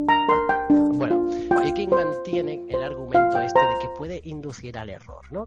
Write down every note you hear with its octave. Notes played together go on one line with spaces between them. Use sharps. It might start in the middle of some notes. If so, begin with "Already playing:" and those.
Already playing: D4
A#5
A#4 C6
G5
D4
F4
F4 G5
C5
F4
C5
F4 F5
G5
C5 A#5